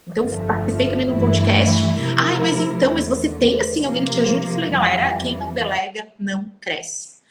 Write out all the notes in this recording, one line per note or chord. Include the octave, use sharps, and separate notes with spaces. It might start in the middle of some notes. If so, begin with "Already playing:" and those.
G1 F2 D3 F3 A3
G2 E3 A3 E4
C3 F3 A3 E4 A#4
E2 D3 A3
C3 F3 A#3
F2 E3 G3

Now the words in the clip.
Então participei também de um podcast. Ai, mas então, mas você tem assim alguém que te ajude? Eu falei, galera, quem não delega não cresce.